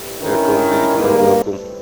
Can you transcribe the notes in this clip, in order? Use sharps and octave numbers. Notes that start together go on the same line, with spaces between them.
D3 D#3 C#4 E4
G2 A#3